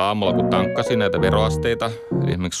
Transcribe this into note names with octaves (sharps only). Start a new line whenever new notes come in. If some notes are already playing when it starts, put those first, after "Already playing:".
B2 F#3 A#3 D#5
F5
D#5
C#5
C#5
B4
D#2 D#3 A#3 A#4
C#3 F3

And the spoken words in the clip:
aamulla, kun tankkasin näitä veroasteita, esimerkiksi